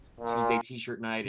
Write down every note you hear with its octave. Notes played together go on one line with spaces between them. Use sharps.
A#2